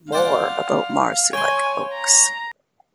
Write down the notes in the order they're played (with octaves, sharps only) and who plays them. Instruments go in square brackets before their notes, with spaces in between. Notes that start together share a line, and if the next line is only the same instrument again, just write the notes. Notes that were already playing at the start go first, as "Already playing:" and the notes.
[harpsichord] C5 D5 F#5 [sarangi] F5
[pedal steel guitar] C#5 [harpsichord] G5 C6 [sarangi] G#5
[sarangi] A#5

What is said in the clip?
more about Mar Suleika Oakes?